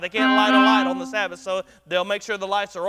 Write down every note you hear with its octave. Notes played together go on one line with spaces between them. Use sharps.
C4
C4